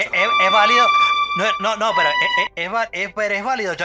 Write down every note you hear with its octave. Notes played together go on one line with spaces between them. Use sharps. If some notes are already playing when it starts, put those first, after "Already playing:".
D6
B5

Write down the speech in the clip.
eh, la es, verdad. es válido. No, no, no, pero es, es- es es- es válido.